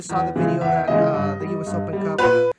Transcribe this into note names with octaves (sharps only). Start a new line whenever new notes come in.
E2
C#3 E3 G#3
E2 E5
E5
C#3 E3 G#3 D#5
G2
G3
G2
G3
A#2 B4